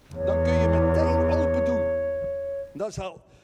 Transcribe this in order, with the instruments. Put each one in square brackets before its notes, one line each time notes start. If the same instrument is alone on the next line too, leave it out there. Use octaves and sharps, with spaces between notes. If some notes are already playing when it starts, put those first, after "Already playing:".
[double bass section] E2 [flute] C#5